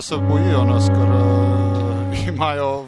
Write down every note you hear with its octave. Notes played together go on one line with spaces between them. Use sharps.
G2 C#4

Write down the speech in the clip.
se bojijo nas, ker uh, imajo